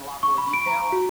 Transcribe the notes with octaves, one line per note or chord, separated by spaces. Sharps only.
C#6
B5
D7
A#5
F#4